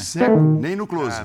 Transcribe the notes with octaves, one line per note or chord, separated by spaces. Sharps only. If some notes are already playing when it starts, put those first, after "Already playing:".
B3
A3
D#3